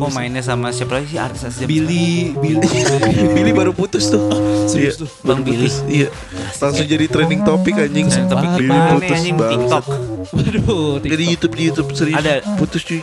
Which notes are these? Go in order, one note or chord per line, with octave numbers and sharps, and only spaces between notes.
B2
A2
F#2
E2
F#2
G#2
A2
B2
C#3
A2
B2
C#3
A2
G#2
G#2
C#3
F#2
F#2
G#2
B2
E3
F#3
G#3
F#3
G#3
F#3
E3
E3
D#3
B2
C#3
B2
A2
F#2
F#2
E2
F#2
G#2
A2
B2
C#3
C#3
E3
G#3
F#3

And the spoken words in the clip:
Oh mainnya sama siapa lagi sih artis Billy, Billy. Billy baru putus tuh. serius Iya, tuh? Bang Billy. Iya. Langsung jadi trending topik anjing. Trending topik. Billy putus anjing. TikTok. Waduh, Jadi TikTok. YouTube di YouTube serius. Ada. putus cuy.